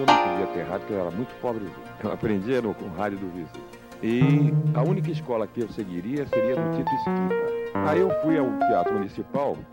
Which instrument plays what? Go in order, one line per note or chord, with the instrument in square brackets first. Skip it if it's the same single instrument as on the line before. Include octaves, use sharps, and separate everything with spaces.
[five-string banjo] D4 F4 G#4 G5 A#5
[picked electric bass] D3 D#3
[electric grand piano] C5
E3
A5
F#3
A#4
G2
A4
D#5
C#4
F5
G4